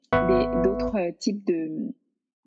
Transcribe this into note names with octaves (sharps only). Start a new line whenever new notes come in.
G#1 B3 B4 E5 C#6